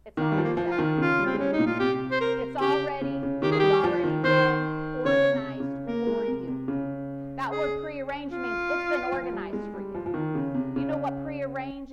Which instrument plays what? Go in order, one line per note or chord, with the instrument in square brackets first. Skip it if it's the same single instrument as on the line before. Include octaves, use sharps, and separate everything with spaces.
[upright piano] D#3
G3
F3
[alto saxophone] A#3
[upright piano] F3
[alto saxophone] F4
[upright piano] D#3
[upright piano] C#3 [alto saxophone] F4
[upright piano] G3
[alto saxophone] C4
[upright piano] G#3
[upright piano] G3 [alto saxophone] C#4
[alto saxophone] D#4
[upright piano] A#2
[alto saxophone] F4
[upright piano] C3 [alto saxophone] G4
[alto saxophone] C5
A#4
[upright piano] C#3 [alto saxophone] G4
[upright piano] C#3
C#3
[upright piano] D#3 [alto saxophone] G4
[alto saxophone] G#4
[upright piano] G3 [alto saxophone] G4
[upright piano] F3
D#3
[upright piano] D#3 [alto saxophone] C5
[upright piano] C#3 [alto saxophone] C#5
[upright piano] C3
C#3
[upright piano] A#3 [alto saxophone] A#4
[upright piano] G#3
C3
C3
C#3
[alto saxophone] G#4
F4
[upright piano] F3
G3
G#3
G3
F3
F3
D#3
C#3
C3
C#3